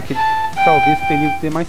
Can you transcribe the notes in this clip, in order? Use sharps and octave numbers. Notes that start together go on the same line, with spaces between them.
A5
G5
G5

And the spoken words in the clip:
que talvez teria que ter mais